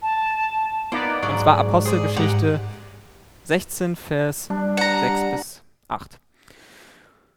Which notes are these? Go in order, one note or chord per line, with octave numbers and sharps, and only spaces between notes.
A5
A#3 B3 D#4 D5
G#2 F#3 D4 D5
G#4 C5 D5
G#2 G4 F#5
G3 D4
F#5 A#5